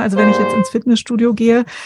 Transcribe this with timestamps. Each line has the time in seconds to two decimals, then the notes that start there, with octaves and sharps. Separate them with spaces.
0.16 G#2 G3 A#3 C5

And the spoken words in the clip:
Also wenn ich jetzt ins Fitnessstudio gehe,